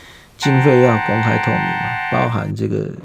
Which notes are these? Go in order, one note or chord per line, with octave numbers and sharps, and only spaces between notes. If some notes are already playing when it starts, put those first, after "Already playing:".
F#5 G5 A5 A#5 C6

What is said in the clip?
经费要公开透明嘛，包含这个。